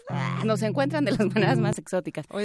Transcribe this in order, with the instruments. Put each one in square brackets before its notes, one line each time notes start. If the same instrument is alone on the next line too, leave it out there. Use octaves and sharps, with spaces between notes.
[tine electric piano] C3 F3
C3 D#3 F4